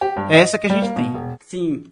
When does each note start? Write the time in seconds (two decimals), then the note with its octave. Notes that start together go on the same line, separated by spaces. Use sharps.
0.01 G4
0.16 G2
0.34 D#5
0.70 G3
0.82 A#3
0.96 B2
1.14 E1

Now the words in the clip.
é essa que a gente tem. Sim.